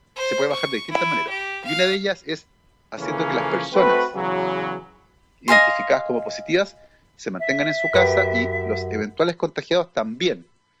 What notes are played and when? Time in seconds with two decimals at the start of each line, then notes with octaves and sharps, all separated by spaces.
0.16 C5
0.52 C#6
0.91 E4
1.29 G4
1.64 F5
2.99 C#3 E3 F3 A#3 C#4 A4
3.73 A3 C4 F#4 B4
4.15 E2 C#3 E3 F#3
5.48 D#5 F5 G#5 C6
7.39 E5
7.94 F#2 G4 B4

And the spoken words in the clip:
Se puede bajar de distintas maneras. Y una de ellas es haciendo que las personas identificadas como positivas se mantengan en su casa y los eventuales contagiados también,